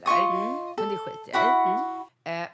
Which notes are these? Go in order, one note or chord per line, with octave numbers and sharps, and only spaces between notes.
F4 D#5 C#6 D#6
A4
E4 F#4 F#5 B5